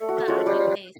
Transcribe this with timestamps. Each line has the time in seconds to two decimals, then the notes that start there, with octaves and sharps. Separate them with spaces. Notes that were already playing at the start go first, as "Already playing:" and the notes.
Already playing: A3 A4
0.09 F#4
0.28 G#3 C#4 F4 F#4
0.46 G3 G4